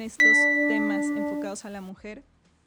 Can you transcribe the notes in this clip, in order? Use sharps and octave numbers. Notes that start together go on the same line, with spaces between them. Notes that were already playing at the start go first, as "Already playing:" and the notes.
D4 B6